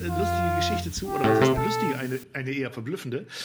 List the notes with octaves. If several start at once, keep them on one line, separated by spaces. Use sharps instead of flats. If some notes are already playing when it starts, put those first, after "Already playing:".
Already playing: F2
F4
F2
G2 G4
A2
C3
B2 A4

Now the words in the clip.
äh, lustige Geschichte zu, oder was heißt eine lustige, eine, eine eher verblüffende.